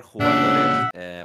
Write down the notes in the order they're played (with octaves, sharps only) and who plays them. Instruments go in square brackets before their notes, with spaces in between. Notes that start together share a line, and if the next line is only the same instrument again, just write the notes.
[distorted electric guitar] A#2 C#4 [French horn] C#3 [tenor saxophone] D4 [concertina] E5 F#5